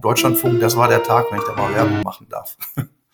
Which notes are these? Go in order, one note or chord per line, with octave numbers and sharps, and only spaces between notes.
E4
F4
A#4
D6
C2
G#2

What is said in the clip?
Deutschlandfunk, das war der Tag, wenn ich da mal Werbung machen darf.